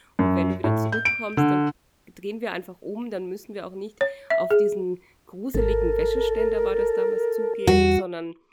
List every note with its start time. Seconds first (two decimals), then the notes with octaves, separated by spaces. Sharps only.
0.19 F#2
0.64 A2
0.92 G6
1.05 D7
1.37 D3
4.01 C#5
4.30 E5
4.51 G#4
5.55 G#1 A4 A#4
7.67 E2 G3 F#4